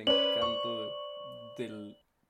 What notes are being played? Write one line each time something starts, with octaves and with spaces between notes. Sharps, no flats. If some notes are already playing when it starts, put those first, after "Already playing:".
C#4 B4 C5 D5 F#7
C#6